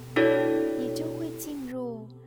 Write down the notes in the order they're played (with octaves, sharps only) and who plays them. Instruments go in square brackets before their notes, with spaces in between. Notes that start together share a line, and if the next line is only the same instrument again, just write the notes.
[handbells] D4 E4 F#4 A4 C#5 D5